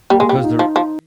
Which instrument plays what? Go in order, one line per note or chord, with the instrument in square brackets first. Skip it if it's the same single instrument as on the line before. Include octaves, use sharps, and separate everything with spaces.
[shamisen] G3 [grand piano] A#3
[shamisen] G#3
G3
[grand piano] F4
D#4
[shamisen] F3
F3